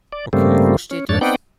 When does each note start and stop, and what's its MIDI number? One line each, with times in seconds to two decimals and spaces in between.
0.12 0.26 74
0.33 0.76 43
0.33 0.76 49
0.33 0.76 55
0.33 0.76 57
0.33 0.76 58
0.33 0.76 60
0.91 1.05 61
1.09 1.19 41
1.09 1.19 44
1.09 1.19 62
1.09 1.19 73
1.09 1.19 93
1.21 1.36 59
1.21 1.36 60
1.21 1.36 63
1.21 1.36 74
1.21 1.36 78
1.21 1.36 79